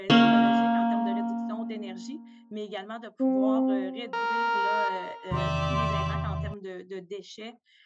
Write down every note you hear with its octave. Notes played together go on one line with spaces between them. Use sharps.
A#3 C#4
C4
A#4
E2 C3 D#3 G4 D5 E5 C6